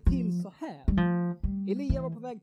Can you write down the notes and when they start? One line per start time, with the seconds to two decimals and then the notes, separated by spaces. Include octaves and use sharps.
0.06 F3
0.88 G3
0.97 F3
1.43 G3
1.90 E3